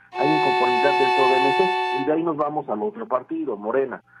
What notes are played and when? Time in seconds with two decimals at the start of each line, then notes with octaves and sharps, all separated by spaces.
0.15 F#4 A5